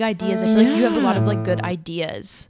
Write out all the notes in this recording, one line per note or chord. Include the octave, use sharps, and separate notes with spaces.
A3
A2